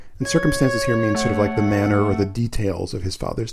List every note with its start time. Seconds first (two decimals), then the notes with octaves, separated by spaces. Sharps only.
0.24 C#5 G#6
1.15 A3 F#5